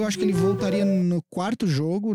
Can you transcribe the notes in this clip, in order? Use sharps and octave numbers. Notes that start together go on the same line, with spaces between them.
G3
F#4
A#1 G2 G4
C#3 G3 B4
D5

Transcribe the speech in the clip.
Eu acho que ele voltaria no quarto jogo.